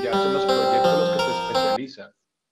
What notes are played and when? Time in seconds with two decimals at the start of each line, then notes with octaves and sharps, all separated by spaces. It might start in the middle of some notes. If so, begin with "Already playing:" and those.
Already playing: G4
0.13 G3
0.49 C4
0.84 F3
1.19 A#4
1.55 C4